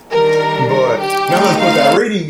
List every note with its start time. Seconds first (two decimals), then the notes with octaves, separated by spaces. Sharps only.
0.11 D#3 G3 D4 A#4
0.70 A#4
1.00 G4
1.30 D#3 A3 C4 D#4
1.60 F5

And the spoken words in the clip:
But now let's put that rating